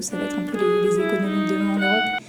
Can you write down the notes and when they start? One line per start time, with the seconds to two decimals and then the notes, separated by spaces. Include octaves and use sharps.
0.12 D4
0.54 G#4
0.97 E4
1.26 D#4
1.79 F#5